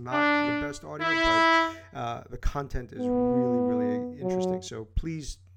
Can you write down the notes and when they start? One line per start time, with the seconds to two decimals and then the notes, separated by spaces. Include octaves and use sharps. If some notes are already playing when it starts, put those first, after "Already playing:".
0.12 D4
1.01 E4
2.98 B3
4.22 F#3